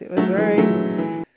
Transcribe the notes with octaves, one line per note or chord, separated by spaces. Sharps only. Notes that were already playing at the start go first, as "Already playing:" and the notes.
F#3 A3
E3 G#3
F#3 A3
E3